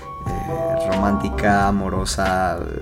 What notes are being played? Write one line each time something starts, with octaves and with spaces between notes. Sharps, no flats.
C#5
G5
E3
A#3
C#4
G3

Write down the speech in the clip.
eh, romántica, amorosa,